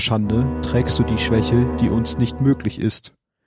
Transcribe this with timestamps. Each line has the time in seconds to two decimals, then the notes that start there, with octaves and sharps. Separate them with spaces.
0.24 D#2 B3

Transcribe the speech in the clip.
Schande trägst du die Schwäche, die uns nicht möglich ist.